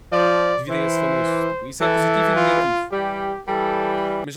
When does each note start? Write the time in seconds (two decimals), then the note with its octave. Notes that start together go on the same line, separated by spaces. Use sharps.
0.12 F3 D5
0.69 E3 C5
1.81 E3 A4
2.36 F4
2.92 E3 G3 G4
3.47 E3 G3 A4